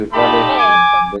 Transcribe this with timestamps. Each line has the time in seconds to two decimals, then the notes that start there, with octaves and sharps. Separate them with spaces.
0.12 A3 D#4 F4 G4 A5 B5
0.58 G#5 D6